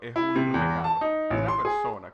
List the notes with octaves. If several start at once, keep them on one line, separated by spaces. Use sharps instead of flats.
E4
C3
E2
A5
D#4
A1
C6
G#4